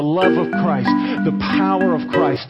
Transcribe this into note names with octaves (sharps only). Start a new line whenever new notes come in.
B3 E4 G4 A#4
G3
B3 D4
G3
B3 D4
B3
D4 F#4 A#4 C#5